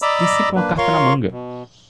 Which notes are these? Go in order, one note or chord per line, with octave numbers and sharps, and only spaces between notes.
D5 D#5 A#5 B5 D6 E6
A#3 D4 B4
F4 A#4 C#5 F5 C6 C#6
B2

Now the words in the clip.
tem sempre uma carta na manga.